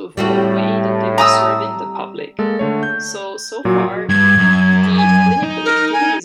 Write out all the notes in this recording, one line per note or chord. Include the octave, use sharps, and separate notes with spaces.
A2 G3 C4 F#4
A#5 D#6 E6
G#3 A#3 A4
D3 A3 C#5
G6
A#2 F#3 F#4
G2 G#6
F#2
G#5
D#4
A#4
G#5